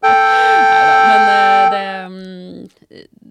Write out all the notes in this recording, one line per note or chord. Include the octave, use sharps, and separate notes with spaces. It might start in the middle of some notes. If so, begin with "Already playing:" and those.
A4 G5